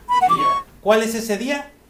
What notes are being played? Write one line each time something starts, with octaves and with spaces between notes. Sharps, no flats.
B5
F#5
D6
C#6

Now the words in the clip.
día. ¿Cuál es ese día?